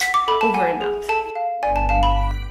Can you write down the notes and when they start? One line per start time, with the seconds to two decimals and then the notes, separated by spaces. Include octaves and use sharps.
0.01 F#5 B6
0.14 D6
0.28 A4 B5
0.41 A5
0.54 F#5 G#5
0.81 G#4
1.09 A4 A5
1.35 F5
1.63 D5 G#5
1.76 A5
1.89 F5 A5
2.03 B5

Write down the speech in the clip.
Over and out.